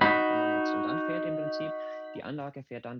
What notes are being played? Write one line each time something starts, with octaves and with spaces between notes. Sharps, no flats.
D#4 F#4 B5